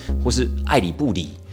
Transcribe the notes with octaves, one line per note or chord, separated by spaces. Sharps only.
C#2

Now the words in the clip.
或是爱理不理。